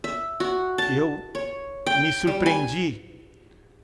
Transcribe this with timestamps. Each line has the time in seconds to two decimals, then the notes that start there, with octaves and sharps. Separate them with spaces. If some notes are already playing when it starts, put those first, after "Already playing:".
0.04 E5
0.40 F#4
0.78 A5
1.35 C#5
1.87 G5
2.27 G3
2.46 G#5